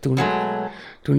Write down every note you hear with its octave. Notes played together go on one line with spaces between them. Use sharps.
B2 F#3 G#3 A3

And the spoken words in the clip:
toen, toen